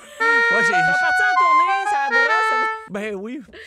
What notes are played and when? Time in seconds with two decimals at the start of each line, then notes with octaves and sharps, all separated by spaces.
0.21 A#4
0.73 F#5
1.36 C6
1.68 G5
1.86 G#5
2.11 A#4
2.29 A4